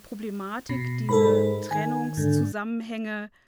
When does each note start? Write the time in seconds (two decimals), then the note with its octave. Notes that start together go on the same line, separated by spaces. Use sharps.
0.69 B2
1.09 G#2 A4 A#4 B5
1.71 D#3 G#5
2.17 G#2 D3